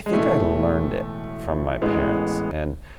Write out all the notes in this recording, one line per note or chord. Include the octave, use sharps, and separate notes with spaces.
G#3
B1 A2 E3 A3
A1 A2 E3 G#3 B3